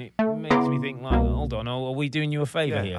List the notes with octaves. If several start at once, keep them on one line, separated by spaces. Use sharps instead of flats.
A3
C#3 B3 E4 A#5 C6 D6
C2 B2 A#3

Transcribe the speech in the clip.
It makes me think, like, hold on, are we doing you a favour yeah, here?